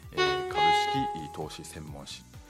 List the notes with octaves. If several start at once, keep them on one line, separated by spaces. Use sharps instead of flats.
F#4
G#4